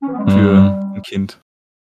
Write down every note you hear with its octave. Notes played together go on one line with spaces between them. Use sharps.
C#4
E3
B3
G#3
G3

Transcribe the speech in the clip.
für mm. ein Kind.